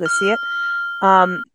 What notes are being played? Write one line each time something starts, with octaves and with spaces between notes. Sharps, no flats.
F6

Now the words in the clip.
to see it. Um,